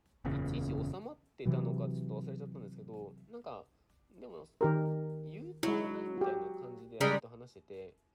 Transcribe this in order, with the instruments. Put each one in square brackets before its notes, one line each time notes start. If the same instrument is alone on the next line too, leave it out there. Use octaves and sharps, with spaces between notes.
[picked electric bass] F#1 E2 A#2 C#3
[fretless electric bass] C3 E3 F#3
[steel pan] D#3 G4 A#4
[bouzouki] F#3 [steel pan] G#3 E4
[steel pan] F#4 G4
[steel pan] C#3 [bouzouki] G3 G#3 A#4